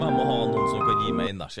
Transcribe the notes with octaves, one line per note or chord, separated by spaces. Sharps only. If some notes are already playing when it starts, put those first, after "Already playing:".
Already playing: C3 D#3 G3 A#3
G5
C6
D#6
C3 G3 A#3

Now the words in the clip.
Jeg må ha noen som kan gi meg energi.